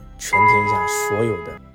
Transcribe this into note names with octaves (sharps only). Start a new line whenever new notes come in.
G#4 B5 C7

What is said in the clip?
全天下所有的